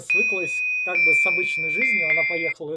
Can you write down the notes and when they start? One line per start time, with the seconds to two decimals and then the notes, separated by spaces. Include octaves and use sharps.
0.10 D#7
0.95 D7
1.82 C7
2.10 C7